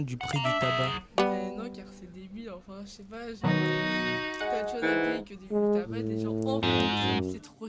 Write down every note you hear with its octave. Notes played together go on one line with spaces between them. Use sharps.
F#5
F5 A#5
D4 E5
F#3 G#4
G3 B3
B2 D#3 F#3 D#4 F#4
G#3 F#5
G#2 E3
G#3
A2
F2 G#2
F#2